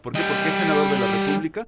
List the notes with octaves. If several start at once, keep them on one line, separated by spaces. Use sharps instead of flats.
G3 D#5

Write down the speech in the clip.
¿Por qué? Porque es senador de la República.